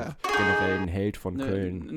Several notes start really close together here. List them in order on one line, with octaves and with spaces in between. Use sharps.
F#4 G#4 D#4